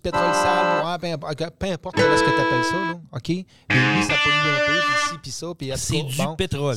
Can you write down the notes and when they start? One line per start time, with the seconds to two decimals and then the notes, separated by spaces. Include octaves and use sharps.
0.13 F3 G3 D4 C5 B5 E6
1.97 E4 A4 B4
3.70 G#2
4.10 D4